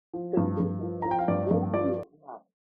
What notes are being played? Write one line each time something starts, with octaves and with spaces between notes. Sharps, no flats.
F3
G2
G2
F3
F3 A#5
G5
F5
G2 D5
G2
F3 D5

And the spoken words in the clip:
Tư tưởng của như là muốn nhiều không học